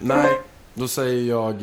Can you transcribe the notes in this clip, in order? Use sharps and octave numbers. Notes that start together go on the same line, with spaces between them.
C4
D4
C5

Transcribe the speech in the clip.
Nej, då säger jag...